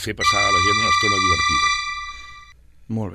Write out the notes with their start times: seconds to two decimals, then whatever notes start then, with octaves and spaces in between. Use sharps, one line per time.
0.21 D6 B6